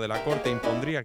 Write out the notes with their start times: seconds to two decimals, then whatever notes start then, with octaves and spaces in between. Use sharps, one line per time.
0.14 C2 F#2 A#4 E5 G5
0.30 A#3 D4 G4 G#4 D#5 F5
0.44 F#4 B4 C#5
0.63 C#4 D#4 E4 F#4 D5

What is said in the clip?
de la Corte impondría